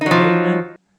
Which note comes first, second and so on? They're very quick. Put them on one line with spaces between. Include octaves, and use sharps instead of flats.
D#4 F#3 F3